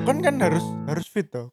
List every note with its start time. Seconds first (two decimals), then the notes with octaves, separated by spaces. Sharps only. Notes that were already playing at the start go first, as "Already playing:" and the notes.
Already playing: A2 E3
0.41 A2 E3 A4